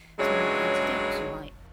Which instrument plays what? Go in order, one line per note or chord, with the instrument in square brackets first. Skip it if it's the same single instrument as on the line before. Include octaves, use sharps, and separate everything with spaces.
[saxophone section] G2 C#3 E3 F#3 G#3 C#5